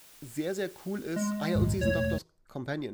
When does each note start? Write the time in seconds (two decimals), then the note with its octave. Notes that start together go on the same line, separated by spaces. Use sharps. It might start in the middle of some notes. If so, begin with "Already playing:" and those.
1.16 G#3
1.55 A#1 D#2 G#2
1.81 E1 A3 C#5